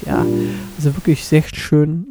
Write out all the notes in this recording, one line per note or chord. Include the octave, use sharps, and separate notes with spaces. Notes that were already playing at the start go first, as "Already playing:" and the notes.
A#2 G3 D4